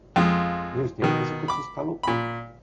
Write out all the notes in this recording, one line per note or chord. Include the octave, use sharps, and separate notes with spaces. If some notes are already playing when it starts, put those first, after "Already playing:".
F2 G#3 F4
B2 D#3
B5 D6
A#2 B5